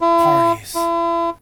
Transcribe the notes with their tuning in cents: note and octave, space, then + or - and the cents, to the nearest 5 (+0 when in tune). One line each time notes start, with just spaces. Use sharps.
E4 +40
E4 +40